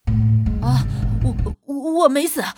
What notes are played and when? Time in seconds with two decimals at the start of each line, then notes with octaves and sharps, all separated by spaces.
0.07 A2
0.46 G#3
0.62 C3
0.80 G#1
1.02 A1
1.21 A#2
1.39 D1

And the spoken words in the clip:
：“啊，我我我没死，